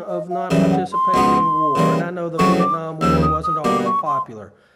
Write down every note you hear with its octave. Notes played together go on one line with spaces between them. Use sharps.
D#5
F5
F#2 C#3 E3 G3 E5
F#5
C6
C#2 B2 G#3 B3 D#4
C#3 E3 G3 A#3
F2 C#3 F#3 A3 C4 C#6
D6
D#2 C#3 F3 E6
D#6
D#6
B2 G3 A#3 D6
C#6
C6